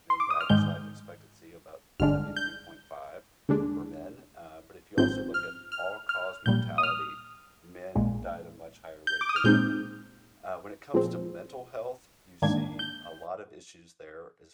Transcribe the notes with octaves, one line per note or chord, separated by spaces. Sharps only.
C6
D6
D#6
F6
G#2 D#3 G#3 G6
G#1 G2 D3 G#3 D4 F6
G6
D#2 D3 G#3 D4
G#1 G#2 F3 C4 G6
F6
F6
F6
A#1 A#2 G3 G6
D#6
F6
A#1 A#2 G#3
G6
D6
D#6
F6
A#2 G#3 C4 D#4 G6
A#2 F3 G#3 C4
G#2 D#3 A#3 D4 G#6
G6